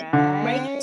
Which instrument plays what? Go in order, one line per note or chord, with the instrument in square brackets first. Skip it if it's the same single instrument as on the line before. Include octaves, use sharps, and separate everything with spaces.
[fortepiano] D3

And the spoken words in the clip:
Right. right?